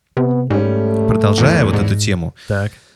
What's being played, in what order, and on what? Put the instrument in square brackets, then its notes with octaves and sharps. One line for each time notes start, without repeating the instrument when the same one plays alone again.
[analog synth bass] C3 [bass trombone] B3
[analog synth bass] G#2 [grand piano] G3 C#4 [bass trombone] A3
[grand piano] E2 E3
[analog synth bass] G#2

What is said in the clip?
продолжая вот эту тему, так.